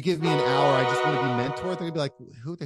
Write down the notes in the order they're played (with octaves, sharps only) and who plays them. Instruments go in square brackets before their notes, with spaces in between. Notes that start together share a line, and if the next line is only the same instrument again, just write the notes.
[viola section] F#4 A#4 B4 D#5 F#5